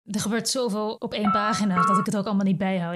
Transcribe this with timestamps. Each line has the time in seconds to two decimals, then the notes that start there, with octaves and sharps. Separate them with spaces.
1.25 F#5 E6
1.77 A4 C#6 E6 F6